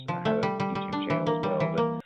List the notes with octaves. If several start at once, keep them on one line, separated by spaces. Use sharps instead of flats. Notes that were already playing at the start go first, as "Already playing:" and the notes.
Already playing: C3
F3
A3
G3
G3
G3
D4
E3
A#3
G3
E3
A#3